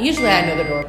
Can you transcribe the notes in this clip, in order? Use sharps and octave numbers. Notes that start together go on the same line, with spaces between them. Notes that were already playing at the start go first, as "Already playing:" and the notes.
D#3 D#4 G4 D6 C7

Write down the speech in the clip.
usually i know the door.